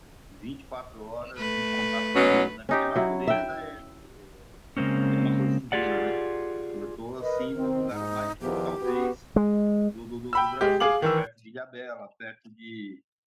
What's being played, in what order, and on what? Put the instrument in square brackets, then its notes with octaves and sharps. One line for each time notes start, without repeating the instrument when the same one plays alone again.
[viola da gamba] A3 B4
[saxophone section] B2 F#3 C#4
[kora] C#4 D#4 G4
F#3 E4
E5 G5
[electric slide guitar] C#3 G#3 A#3 C4 C#4
F4 G4 G#4 D5 F#5
[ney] A#4 [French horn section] B4 D#5
[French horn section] D#3 C4
[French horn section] G#2 [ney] D#4
[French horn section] E2 D#3 F3 [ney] G4
[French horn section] B3 F#4
[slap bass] G#3
[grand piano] G5 B5 E6
G#3 G4
G#4 F5 D6 F#7
D#3 E3 E6